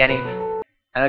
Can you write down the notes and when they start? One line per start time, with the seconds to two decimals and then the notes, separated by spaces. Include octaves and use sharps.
0.09 B2 B4
0.25 F#3 A4
0.40 A4